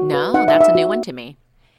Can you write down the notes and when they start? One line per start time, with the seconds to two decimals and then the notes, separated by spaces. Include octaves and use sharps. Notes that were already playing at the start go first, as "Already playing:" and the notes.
Already playing: F#4
0.14 B4
0.34 D#4 F#5
0.48 E5
0.55 D#4
0.61 E5
0.75 F#4